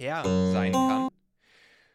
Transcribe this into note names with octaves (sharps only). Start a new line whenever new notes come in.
F#2
C4